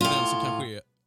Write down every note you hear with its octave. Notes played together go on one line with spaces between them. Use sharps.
A2 F4